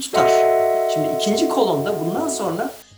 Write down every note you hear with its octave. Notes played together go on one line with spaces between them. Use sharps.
F#4 A4 D#5 E5 F#5 C6